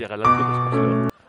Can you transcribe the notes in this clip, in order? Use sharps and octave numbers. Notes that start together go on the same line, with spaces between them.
B2 D6
A3 C#4